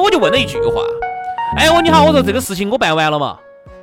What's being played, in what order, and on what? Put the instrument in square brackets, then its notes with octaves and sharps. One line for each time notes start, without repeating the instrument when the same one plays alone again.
[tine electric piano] A4
C#5
G1
A#4
F#5
A#5
D2
G5
F2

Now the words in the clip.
我就问了一句话，哎，我你好，我说这个事情我办完了嘛？